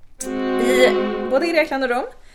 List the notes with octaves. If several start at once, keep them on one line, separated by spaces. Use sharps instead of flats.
G#3 C4 F#4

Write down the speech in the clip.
I både Grekland och Rom